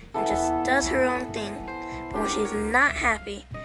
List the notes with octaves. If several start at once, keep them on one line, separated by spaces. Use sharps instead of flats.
E3 B3 A4
D4 G4 A#4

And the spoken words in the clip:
and just does her own thing. But when she's not happy,